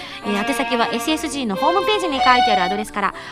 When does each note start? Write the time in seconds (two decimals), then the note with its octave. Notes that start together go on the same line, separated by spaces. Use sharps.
0.23 A#3
1.57 C5
2.18 F#5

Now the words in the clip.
えー宛先は SSG のホームページに書いてあるアドレスから、